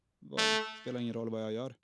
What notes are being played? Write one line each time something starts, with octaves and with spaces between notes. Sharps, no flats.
A3